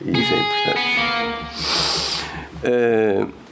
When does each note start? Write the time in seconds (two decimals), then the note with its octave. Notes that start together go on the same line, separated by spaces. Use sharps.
0.15 G#4
0.77 B3
0.98 A#3